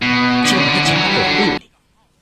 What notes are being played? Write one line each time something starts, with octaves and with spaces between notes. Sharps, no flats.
B2
D3
C#3
D3
E3
F#3
G3
F#3
D3